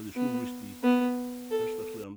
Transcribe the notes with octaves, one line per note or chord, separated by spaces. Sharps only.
B3
B3
A4